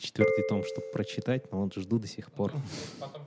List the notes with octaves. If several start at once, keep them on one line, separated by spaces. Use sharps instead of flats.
A4 C5 C7